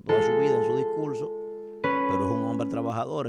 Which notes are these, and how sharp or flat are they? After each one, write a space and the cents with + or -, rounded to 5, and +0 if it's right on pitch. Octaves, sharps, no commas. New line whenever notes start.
G#3 +0 F4 +0 A4 +0
C#4 +0 B4 +0